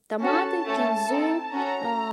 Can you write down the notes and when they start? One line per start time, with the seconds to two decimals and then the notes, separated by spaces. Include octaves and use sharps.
0.21 C#4 F#4 A4 A5
0.65 A3 C#4 A4
1.09 C4 D#4 A4
1.52 C#4 F#4 A4 A#5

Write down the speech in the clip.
томаты, кинзу, Э,